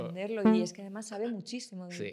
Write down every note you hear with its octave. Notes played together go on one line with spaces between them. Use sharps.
A3